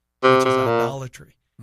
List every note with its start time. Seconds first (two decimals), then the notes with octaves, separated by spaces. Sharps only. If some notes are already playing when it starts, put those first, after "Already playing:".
0.23 C3
0.45 C3
0.67 A#2